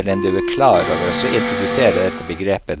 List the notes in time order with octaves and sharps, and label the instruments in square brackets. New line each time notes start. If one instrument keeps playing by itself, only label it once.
[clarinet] F4
[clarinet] A#3 [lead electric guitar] B3 G4